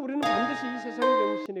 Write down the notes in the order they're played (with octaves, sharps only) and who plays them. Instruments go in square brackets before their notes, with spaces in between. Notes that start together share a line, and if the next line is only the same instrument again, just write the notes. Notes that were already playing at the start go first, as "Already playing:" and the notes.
[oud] D#4 F5 [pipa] G#4
[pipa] C5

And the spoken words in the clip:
우리는 반드시 이 세상 정신에